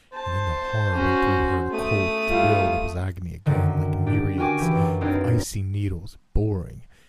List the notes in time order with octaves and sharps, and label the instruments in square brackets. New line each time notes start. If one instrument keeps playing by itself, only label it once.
[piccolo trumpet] C5 [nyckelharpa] A5
[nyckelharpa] C#4 F#4
A3 D#6
[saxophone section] G3 E4 F4
[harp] F#2 D3 D#3
D4 G4
F#4 A#4 G5 G#5 C#6 D6
E3 G4
F#2
C4 D4 D#4 A#4 B4 C#5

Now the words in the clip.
and then the horror went through her in a cold thrill that was agony again, like myriads of icy needles boring